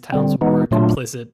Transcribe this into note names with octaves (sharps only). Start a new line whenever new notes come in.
D3 G3 C4
E3 G#3 B3 D#4
A#2 F#3 A3 D4 F4